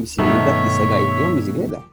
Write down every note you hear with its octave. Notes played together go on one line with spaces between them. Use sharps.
G2 B2 D#3 G#3 A3 B3 C#5 E5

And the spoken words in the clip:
bicicleta y se ha caído en bicicleta.